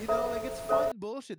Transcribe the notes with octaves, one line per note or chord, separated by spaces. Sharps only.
A4 C5 E5 A#5
A4 C5 E5 A#5